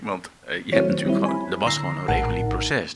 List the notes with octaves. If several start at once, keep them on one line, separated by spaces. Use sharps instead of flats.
D#3 F#3 A3 C4 E4 C#5
G3 C4 E4
G#5 B5
D3 A#5 E6 A#6 C7
A#1 A2 D#4 A#4 F#5 A5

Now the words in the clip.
Want uh, je hebt natuurlijk gewoon, er was gewoon een regulier proces.